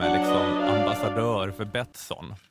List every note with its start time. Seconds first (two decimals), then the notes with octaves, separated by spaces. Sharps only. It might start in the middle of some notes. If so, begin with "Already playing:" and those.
Already playing: F#3 D4 F#5
0.25 B4 D#5
0.61 D5 F5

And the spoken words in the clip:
är liksom ambassadör för Betsson.